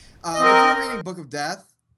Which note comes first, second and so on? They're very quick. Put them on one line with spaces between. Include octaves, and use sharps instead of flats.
D#5 C4 A#4